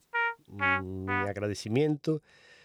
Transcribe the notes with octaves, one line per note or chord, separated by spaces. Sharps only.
A#4
C#4
B3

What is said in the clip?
mm, mi agradecimiento,